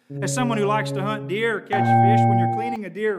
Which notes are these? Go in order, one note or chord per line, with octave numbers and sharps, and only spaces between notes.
C#3
A#2 G5